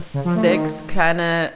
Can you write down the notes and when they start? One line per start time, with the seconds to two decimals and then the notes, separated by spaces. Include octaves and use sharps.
0.14 C#3
0.25 F3
0.35 A3
0.46 D#3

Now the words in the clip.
sechs kleine